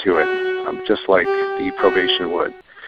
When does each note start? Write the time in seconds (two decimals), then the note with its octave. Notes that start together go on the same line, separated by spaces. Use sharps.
0.14 F#4
1.24 G4
1.80 F#4